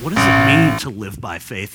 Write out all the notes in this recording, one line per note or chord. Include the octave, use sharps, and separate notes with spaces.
A1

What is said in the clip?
What does it mean to live by faith?